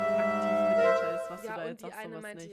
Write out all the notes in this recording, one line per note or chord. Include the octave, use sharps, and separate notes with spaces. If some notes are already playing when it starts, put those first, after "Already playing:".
Already playing: G#2 G3 E5
A#4
C5